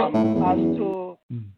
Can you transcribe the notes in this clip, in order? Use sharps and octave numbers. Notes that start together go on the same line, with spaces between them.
A2
A2
E2
F#2
E2